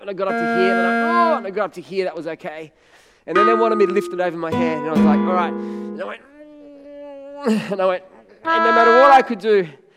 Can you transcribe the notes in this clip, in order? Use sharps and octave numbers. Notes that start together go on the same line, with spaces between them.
A#3
F4 D#6 F#6
B3 B4
G#3 A#3 F4 B4
E4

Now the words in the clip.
and I got up to here, and then I went, Oh, and I got up to here, that was okay. And then they wanted me to lift it over my head, and I was like, All right. And I went, and I went, and no matter what I could do,